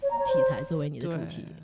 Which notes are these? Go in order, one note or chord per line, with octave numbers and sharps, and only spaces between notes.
C#5
A#5
C#5
C5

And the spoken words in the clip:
题材作为你的主题。